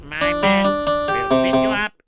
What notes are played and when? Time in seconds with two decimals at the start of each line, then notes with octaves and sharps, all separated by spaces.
0.21 D4
0.43 G3
0.65 D4
0.87 D4
1.08 G4
1.31 C3
1.53 C3